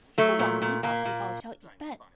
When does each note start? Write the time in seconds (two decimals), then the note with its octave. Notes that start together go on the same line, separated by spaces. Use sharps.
0.18 F#3 A3
0.39 A#2
0.62 A#2
0.83 A#2 A#3
1.05 A#2